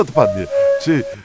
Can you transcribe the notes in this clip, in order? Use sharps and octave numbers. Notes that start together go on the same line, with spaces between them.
D#5
C#5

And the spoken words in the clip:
odpadnie. Czy